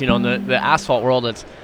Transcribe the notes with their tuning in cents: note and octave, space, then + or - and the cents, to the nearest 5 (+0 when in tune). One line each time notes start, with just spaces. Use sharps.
G3 +20 B3 -35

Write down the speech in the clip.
You know, in the, the asphalt world, it's